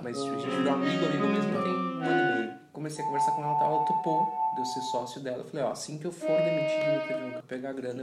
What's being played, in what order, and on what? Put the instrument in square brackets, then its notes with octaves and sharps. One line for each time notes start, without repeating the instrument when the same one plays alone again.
[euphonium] C#3 [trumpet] D#6
[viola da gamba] C#3 C4 [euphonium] F#3
[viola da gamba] C#4 D#4 D#5
G#3
[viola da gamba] C4 [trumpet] D6
[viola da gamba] C#4 F4 [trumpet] F#5
[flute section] F#5 A5
[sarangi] D#4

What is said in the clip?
mas a gente virou amigo, amigo mesmo Tá tem um ano e meio. Comecei a conversar com ela, ela topou de eu ser sócio dela. Eu falei, ó, assim que eu for demitido da TV1, que eu pegar a grana,